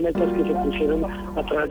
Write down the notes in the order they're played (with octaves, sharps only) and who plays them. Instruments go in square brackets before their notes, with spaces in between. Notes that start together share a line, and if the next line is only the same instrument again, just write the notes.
[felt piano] G3 A#3 F4 F#4